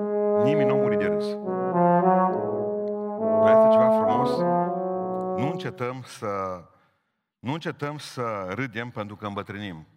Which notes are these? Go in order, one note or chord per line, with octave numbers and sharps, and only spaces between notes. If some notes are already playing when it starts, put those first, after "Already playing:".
Already playing: G#3
C#2 C#3
C#2 B2 F#3
F3
F#3
B1 A2 G#3
A1 G#2 A3
D2 C#3 B3
F3
F#3
B1 A2